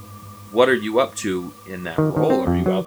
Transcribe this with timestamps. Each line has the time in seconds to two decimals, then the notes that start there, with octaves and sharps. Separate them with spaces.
1.98 D#3
2.16 D#3
2.30 C4
2.47 F2
2.66 F#3